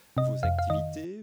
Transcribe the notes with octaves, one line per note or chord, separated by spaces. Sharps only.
C3 D#5
F2 F5
F5
D#3 D#5